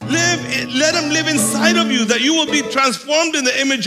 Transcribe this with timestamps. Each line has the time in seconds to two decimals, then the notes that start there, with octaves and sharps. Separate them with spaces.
0.01 D#2 B2
0.92 C3 D#4 D5
1.36 A3 D4 D5
2.47 A4 B4 E5